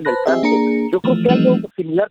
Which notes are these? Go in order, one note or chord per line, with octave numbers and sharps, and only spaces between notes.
B4 C5 A5 B5 F#6 A#6
C4 G4 G#4 D#5 E5
A#3 D4 G#4 A#5 C#7
E3 F3 A3
E3 F3 G3 A3 C4 D#4